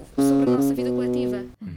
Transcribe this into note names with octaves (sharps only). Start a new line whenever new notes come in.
C#3
B2
C#3
B2